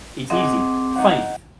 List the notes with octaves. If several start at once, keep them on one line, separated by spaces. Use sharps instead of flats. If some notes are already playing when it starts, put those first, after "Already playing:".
C4 G#4 D#5 F#5 D6
D#4 F#5